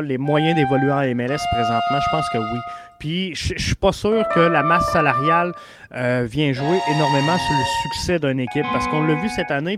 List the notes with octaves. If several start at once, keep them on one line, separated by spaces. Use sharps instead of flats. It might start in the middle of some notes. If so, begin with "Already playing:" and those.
G5
F5 D#6
E5
D5
D5
C#5 F5 A#5
F#5 G#5
B3 C6